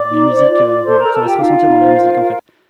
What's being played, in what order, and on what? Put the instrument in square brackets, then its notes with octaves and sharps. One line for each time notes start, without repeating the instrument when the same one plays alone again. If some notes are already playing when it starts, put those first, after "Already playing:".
Already playing: [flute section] D5 D6
D#4
C5
F4
F4
A4 C5 C6
A4 A#4 A#5
A4 A5
F4 G4 G5
D#4 F4 F5
D#4
C5
A#4
A#4